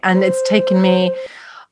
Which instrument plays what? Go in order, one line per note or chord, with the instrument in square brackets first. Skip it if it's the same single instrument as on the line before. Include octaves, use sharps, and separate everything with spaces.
[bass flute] C5